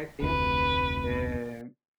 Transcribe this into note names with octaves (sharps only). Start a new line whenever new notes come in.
F1 D2 C3 B4